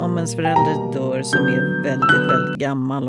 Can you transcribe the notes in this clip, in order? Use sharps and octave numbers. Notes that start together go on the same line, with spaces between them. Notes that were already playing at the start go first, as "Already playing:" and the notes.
Already playing: A#2 G3 A#3
G5
B2 G3 A#3 A#5
D3 F#3 B3 G6
E6
D3 F#3 B3 F#6
E6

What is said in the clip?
om ens förälder dör som är väldigt, väldigt gammal